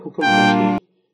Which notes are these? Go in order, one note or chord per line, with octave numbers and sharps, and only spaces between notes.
A#2 G3 A#3 D4 F4 G5